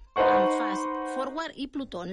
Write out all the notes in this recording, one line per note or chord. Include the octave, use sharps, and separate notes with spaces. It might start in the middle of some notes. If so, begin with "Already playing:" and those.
D#4 B4 C5 F#5 C#6